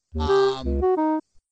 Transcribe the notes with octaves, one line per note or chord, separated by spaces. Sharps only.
D#2
G4
C#2
F#4
D#4